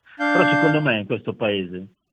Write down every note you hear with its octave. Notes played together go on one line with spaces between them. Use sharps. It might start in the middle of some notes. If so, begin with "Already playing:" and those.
D4 F5 G6